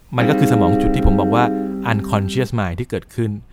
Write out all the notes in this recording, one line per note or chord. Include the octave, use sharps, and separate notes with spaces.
G3 C4 D#4 G#4 F5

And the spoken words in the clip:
มันก็คือสมองจุดที่ผมบอกว่า unconscious mind ที่เกิดขึ้น